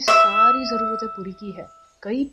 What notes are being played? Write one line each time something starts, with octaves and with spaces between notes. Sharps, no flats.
E5 E6